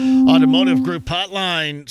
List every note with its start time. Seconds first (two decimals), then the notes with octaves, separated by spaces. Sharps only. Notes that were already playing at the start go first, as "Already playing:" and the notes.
Already playing: C4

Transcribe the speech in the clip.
Automotive Group hotline.